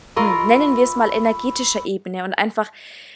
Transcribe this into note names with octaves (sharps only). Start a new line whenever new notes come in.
F4 A#4 D#5 B5 C#6 E6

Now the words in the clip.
hm, nennen wir es mal, energetischer Ebene und einfach,